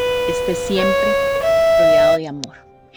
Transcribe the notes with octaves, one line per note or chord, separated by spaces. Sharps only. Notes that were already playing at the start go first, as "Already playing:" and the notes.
Already playing: B4
C#5
E5